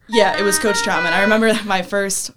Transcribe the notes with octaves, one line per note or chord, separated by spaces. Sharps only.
A#5
D#4
A#4
B4